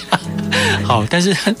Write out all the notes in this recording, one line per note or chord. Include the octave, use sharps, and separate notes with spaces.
G2 E3 G#3